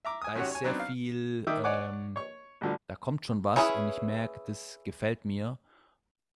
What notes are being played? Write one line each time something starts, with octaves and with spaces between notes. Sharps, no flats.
E5 A#5 D6
G#5 D#6
G#1 C#4 F#4 G4 C#5 F#5
C#5 G#5
F#3 B3 C4 D4 D#4
F5
D#3 E5 G5 D6 D#6
C#5 D5 F#5 G#5 C#6 D6
C#5 C#6
A1 B2 D3 F3 G3
C#4 E4 G#4 B4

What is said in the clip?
da ist sehr viel, ähm, da kommt schon was und ich merke, das gefällt mir.